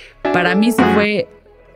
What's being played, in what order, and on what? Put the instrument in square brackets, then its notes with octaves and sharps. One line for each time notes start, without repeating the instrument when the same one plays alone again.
[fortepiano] D4 [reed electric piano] F#4 [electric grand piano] E5 G#5
[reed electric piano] A4
[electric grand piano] F#2 F3 [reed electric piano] A3 [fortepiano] F#4 G#4